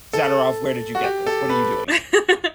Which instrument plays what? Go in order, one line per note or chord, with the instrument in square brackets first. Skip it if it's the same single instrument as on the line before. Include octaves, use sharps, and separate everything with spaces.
[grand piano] A4
F#4
G4
A4
B4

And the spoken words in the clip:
Zadorov, where did you get this? What are you doing?